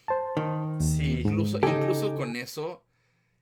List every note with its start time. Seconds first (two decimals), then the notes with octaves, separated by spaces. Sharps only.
0.08 C5 A5
0.37 D#3
0.80 D#2
1.25 G#2
1.63 C#3 D#4 G4 A4 G#5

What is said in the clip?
Sí. Incluso, incluso con eso,